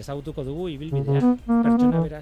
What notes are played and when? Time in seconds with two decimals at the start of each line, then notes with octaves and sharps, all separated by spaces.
0.92 C#3
1.07 C#3
1.21 B3
1.48 A#3
1.64 A#3
1.77 B3
1.92 E3